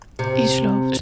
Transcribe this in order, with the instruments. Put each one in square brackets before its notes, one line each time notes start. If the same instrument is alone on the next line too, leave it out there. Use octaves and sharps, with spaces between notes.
[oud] C3